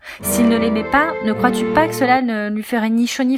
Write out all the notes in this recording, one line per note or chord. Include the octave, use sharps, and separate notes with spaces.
E2 E3 G3 A#4 D5
A4 C5
A#2 G3 F4 A4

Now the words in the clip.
S'il ne l'aimait pas, ne crois-tu pas que cela ne lui ferait ni chaud ni